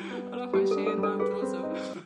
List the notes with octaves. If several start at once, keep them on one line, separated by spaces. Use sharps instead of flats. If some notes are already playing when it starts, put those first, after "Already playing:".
Already playing: G3
B3
B3
G3 G4
A4
D4
A4
G3
A4
G#4 B4
C4
D#4